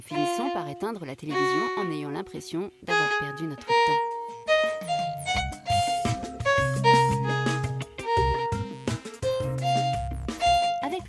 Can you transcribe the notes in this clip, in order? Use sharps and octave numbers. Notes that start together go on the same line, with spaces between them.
F4
F#4
G#4
A#4
D#5
F5
F#5
F5
C#5
A#4
G#4
A#4
C5
F5
F5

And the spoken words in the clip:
finissons par éteindre la télévision en ayant l'impression d'avoir perdu notre temps. Avec